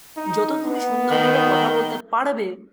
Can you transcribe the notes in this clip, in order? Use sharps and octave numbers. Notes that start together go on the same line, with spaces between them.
D#4
B3
D#3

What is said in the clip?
যত তুমি সুন্দরভাবে কথা বলতে পারবে